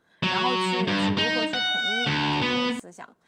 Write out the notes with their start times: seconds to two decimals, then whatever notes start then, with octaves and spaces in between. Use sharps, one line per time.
0.23 F#3
0.88 G2
1.18 D#4
1.54 F#5
2.07 D2
2.42 B3